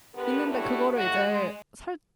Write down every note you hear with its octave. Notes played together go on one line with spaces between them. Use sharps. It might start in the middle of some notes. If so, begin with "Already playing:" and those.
D3 B3 G4 A#4 B4
A3 C#4 D4 E4 F#4 G4
D#2 A2 F#4
G#3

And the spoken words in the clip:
있는데 그거를 이제 설